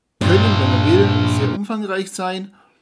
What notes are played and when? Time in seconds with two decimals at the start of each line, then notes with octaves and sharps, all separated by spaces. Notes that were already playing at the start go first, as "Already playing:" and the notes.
0.21 G2 A#2 C5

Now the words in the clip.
können, wenn man will, sehr umfangreich sein,